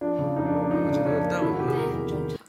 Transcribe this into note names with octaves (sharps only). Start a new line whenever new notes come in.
F3 D4
C#3
F2 D#4
D4
A#3
D4
F3 D#4
C#3 D4
F2 C#4
D4
A#3
D#3 E4
F#4
C3 G4
G#4
E2 A#4
E2
D#3